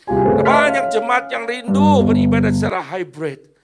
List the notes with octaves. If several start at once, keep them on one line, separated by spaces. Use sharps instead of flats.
C2 F4 G4 G#4 G#5
C#3 A3 G#4 B4 C5
D#5 E5 A5 C6 F6 B6
C#4 F5
G2
G1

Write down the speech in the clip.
Ada banyak jemaat yang rindu beribadah secara hybrid.